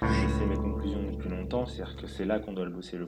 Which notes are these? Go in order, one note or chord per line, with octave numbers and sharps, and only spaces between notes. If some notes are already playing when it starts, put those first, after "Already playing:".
C#2 A2